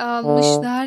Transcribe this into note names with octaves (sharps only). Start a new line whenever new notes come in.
D3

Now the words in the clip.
almışlar